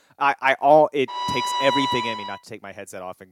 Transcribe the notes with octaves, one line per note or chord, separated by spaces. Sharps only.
B5